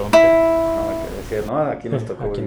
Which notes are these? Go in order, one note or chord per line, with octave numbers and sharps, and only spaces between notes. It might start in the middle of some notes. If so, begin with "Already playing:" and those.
E4